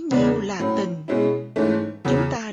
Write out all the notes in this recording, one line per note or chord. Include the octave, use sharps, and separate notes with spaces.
E2 C#3 G#3 B3 D4
A2 F#3 C#4
B2 G#3 C#4 E4
G#2 E3 A3 C#4
E2 C#3 F#3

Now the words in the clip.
nhiêu là tình. Chúng ta